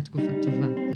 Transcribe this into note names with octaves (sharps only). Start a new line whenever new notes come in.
G3 D#4
G3 C4
C4